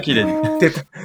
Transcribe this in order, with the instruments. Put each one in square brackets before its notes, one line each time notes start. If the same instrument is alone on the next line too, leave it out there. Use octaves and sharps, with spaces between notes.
[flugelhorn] D#4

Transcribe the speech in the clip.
qui l'as dit.